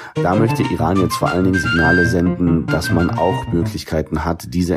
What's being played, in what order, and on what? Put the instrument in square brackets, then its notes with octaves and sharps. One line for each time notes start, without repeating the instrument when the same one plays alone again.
[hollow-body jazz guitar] D#3 [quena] A#4
[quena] C5
[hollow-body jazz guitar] D3
[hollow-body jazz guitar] D3 [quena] A5
[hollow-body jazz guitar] C3
[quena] A#5
[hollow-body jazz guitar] A#2
[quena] D6
[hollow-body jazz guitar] A#2
[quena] C6
[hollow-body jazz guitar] D3
[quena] F6
[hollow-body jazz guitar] A#2
[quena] G6
[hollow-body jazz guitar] A#2 [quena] F6
[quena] G6
[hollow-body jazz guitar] C3
A#2
F3
D#3
[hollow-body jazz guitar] D3 [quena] F6
[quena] G6
[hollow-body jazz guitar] A2
[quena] F6
[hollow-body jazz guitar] A#2
[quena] A#5
[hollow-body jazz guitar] C3
A#2
A2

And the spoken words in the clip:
Da möchte Iran jetzt vor allen Dingen Signale senden, dass man auch Möglichkeiten hat, diese